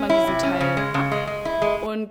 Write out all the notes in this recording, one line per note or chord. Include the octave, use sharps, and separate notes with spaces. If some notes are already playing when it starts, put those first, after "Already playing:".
Already playing: C#4
E4
C3
C#4
C#3
G#3
C#3
G#3
G#3
E4
G#3